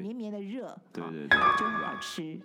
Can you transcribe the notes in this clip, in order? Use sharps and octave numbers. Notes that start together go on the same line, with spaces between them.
G#6
D#6
D6
C#6